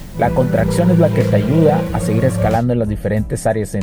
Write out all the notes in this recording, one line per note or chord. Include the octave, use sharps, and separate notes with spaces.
A2 E3 G3 B4
A#4
C5
C5
G#2 F3 C#5
D5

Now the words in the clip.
La contracción es la que te ayuda a seguir escalando en las diferentes áreas en